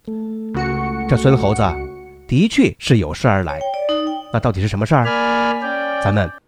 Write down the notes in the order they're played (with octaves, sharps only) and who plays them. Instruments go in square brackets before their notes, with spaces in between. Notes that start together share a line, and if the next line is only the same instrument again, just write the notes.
[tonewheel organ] A3
[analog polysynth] C#2 F#4 C#7
[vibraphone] C#5
G5
D5
D#4
G5
[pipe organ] A#3 D5 G#5 B5 F6
C#4 D5 G5